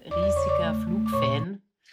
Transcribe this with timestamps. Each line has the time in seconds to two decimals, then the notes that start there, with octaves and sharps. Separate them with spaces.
0.10 E2 D5 D6
0.23 D5 D6
0.36 C#3 C#5 C#6
0.48 D5 D6
0.61 A3
0.87 A3
1.06 D6
1.12 A#2 C#5 C#6